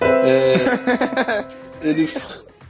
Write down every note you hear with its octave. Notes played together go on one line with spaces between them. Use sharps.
C4 B4 E5